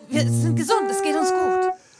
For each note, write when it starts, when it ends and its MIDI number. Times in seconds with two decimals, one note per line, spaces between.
0.15 0.57 46
0.70 1.17 67
1.20 1.68 66